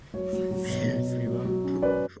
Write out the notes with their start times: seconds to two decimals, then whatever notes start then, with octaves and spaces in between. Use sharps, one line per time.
0.14 F#3 C#5
0.33 F#3
0.51 F#3
0.70 B2 C#5
0.89 B2
1.07 B2
1.27 F#3
1.45 F#3
1.64 C#4
1.82 C#4 B4 D5